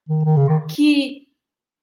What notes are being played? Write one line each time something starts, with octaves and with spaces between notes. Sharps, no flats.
D#3
D#3
C#3
D#3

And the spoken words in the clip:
que